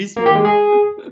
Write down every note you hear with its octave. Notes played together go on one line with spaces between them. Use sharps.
A#3
G4
G#3
G#4